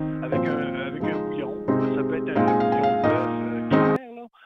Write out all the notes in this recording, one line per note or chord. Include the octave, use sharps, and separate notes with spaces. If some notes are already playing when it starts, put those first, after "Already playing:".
Already playing: D#3 C4 D#4
A#2 F3 C4 C5
F3 G#3 D#4
C3 G#3 C4 D#4
A#2 G#3 C4 D#4 F5
G#5
F5
G#5
F5
A#2 A#3 D#4 D#5
D#3 G#3 C4 D#4